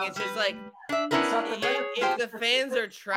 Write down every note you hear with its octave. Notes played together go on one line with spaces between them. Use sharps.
G3 B4
D4 E5
B3 C#4 D4 E4 A#4 B4
G#4 C#5
F4 G4 G#4 C5 G5 A5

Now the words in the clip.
It's just like in South America. if the fans are culture.